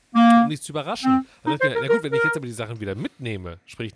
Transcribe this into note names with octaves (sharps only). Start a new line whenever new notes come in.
A#3
C4
D#4
C5
A#4
A#4
A#4